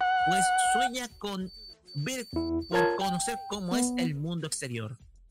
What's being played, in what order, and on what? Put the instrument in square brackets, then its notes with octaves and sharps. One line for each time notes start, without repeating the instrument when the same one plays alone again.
[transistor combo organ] F#5
[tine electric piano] E2 E4
F4 A#4 C#5 A5 G#6
G5
B3